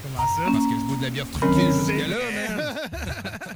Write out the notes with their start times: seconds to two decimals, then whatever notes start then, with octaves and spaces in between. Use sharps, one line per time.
0.19 A#5
0.45 A#3 C#4
1.42 D#3 F#3 C4 C#4 A#4 B5
1.56 C#5